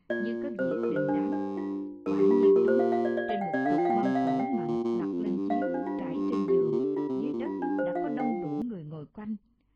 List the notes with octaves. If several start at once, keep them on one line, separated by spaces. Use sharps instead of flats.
A#2 D5
C3 C5
G2 A#4
A#2
A#4
G2 C5
D4
D4
F4
G2 A#4
G4
F4
G4
A#2 A#4
C5
F5
F5
D5
D5
F5
G5
C3 D5
D3 F5
F3 G5
F5
A#2 G5
C3 D5
F5
F5
G5
A#2
A#2
A#2
G2
F2
F2
G2
G2 F5
F2 C5
D4
G2 F4
F2 F4
G2
G2
F2 G4
A#2
A#2
C3
D3
D3 F4
C3
D3
A#2
G2 F4
F2 D4
G2
C5
F3 F5
D3
D3 G5
F3
D3